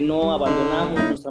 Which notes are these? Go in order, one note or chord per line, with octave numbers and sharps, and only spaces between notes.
G3
D3 D#4
F3 B3
A#3 C#4 D#4 E4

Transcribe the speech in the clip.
no abandonamos nuestra